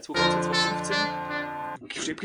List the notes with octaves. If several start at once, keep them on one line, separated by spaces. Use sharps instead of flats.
F2 D3 F3 A#4
A4
D4
D4